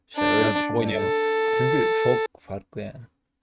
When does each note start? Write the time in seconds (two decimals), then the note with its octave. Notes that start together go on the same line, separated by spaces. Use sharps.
0.18 D4
0.93 A4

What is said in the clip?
İşte öyle Yok, düşün yani. oynayamam. Çünkü çok farklı yani.